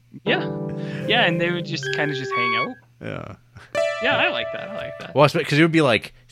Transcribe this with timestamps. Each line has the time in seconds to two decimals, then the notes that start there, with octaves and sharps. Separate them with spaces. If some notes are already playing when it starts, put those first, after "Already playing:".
0.26 D3 E3 G3
1.02 C5
1.83 G4 G6 G#6
2.31 C#6
3.75 D5 E5